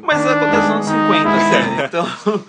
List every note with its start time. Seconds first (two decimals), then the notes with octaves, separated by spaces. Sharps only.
0.11 D#3 D4
0.49 G#3 B3 D#4 G#4
0.87 D#3 D#4
1.24 G#3 B3 D#4 E4 G#4
1.62 C3